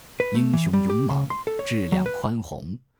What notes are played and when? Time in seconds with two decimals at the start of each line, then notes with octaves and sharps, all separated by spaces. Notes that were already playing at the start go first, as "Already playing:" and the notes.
0.20 B4
0.35 A3
0.53 E3
0.73 G3
0.90 G4
1.10 C#3
1.30 C6
1.47 A4
1.59 C#5
1.92 F#3
2.06 B4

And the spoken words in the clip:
英雄勇猛。质量宽宏，